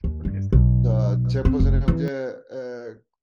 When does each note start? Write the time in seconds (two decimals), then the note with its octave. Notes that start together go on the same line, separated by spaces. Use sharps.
0.04 D#2
0.25 G2
0.52 B1
1.45 C4
1.60 F1
1.88 E3